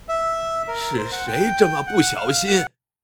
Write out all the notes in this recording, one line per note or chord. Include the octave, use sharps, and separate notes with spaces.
E5
A#4
C5
F#5
G5
F#5
F5
F#5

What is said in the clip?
：“是谁这么不小心？